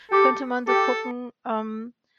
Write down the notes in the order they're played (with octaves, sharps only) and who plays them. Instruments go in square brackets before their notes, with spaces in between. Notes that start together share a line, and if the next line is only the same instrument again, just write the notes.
[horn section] G4 [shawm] A4
[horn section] G4 [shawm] A4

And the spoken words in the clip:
könnte man so gucken, ähm,